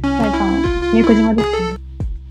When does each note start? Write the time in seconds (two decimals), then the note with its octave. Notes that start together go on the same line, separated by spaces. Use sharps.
0.04 C#4
0.33 E4
0.64 F4
0.83 F4
1.04 E4
1.38 G#4
1.53 A4